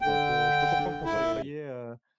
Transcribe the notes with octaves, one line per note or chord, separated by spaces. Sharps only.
D3 G5
E4